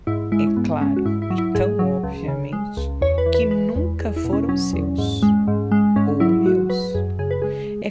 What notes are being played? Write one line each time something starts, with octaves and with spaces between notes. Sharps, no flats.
G#2 E4
G#3 E4
C#4
G#2 B3
G#3 C#4
F#4
G#2 E4
E4
F#3
E4
G#2 G#4
F#3
C#2
C#3
G#3
C#2
E2 C#5
B4
E3
B4
G#3 B4
E2
E2 G#4
E4
B2
C#4
F#3 C#4
E2
G#2
G#3
G#2
G#3
G#2 C#4
F#3 E4
G#2 F#4
F#3 B4
F#2 G#4
C#3 G#4
B4
G#3 G#4